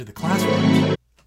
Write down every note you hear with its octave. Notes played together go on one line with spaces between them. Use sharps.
G#2 D#3 F#3 A3 C4 B5 C#6